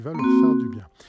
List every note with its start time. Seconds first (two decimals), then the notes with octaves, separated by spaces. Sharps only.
0.15 A#3
0.19 C4
0.24 F#4